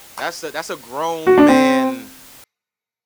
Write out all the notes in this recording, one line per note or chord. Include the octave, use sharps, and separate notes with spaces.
F#4
D4
C4